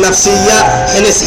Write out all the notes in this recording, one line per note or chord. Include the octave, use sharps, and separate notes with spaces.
G4 C5 F#5 G#5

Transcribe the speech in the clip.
نفسية. حنس